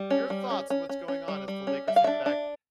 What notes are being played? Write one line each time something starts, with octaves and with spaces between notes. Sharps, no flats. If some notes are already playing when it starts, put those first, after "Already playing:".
Already playing: G3
C#4
G3
C#4
C#4
C#4
C#4
G3
G3
C#4
G3 E5
F5
D4 E5
D4